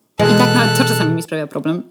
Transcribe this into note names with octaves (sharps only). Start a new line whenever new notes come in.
B2 E3 G#3 A4 F#6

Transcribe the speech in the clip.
i tak nawet to czasami mi sprawia problem.